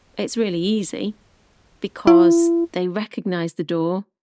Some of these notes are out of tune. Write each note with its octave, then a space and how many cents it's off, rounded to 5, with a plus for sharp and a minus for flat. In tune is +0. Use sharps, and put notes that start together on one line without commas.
E4 +40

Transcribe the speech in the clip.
it's really easy because they recognize the door